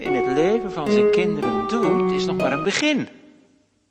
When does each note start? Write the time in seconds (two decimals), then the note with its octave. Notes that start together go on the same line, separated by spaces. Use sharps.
0.06 F#4
0.86 G#3
1.42 G4
1.83 F#3
2.40 D#5